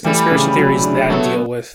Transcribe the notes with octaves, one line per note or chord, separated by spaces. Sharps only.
E3 G3 A3
C#3
F#3
D4
F#3 A3 B3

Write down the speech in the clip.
conspiracy theories that deal with